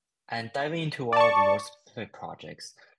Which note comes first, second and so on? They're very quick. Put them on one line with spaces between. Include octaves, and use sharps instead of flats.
D5 A5 C#6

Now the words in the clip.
And diving into one of the more specific projects,